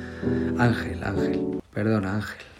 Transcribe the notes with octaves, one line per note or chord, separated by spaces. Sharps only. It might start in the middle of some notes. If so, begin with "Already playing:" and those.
Already playing: E2 B2 G3
E2 B2 G3
C#3 F#3 A3 D4